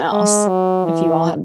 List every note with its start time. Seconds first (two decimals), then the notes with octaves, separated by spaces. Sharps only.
0.12 G#3
0.48 F#3
0.85 E3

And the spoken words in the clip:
else if you all have